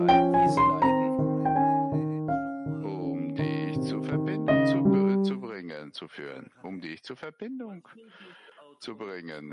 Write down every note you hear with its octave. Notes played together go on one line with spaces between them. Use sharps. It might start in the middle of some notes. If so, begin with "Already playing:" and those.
Already playing: F3
C#4 G5
G#5
D#3
C6
C4 A#5
D#3
G5
C#4 G#5
D#3
C#4 F5
D#3
C#4
D#3
C3
D#3
C#3 D#5
G3